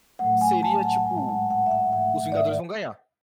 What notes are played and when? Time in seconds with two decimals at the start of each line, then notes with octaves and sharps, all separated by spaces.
0.19 A2 F#3 A3 F#5
0.41 G#5
0.63 A5
0.85 F#5
1.06 G#2 G#3 G#5
1.29 F#5
1.50 F#5
1.66 E5
1.71 F#5
1.93 G#2 E3 A3 F#5
2.32 D5
2.36 E5